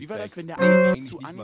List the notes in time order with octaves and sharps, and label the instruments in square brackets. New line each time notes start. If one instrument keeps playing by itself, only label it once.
[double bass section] F#3 [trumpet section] C5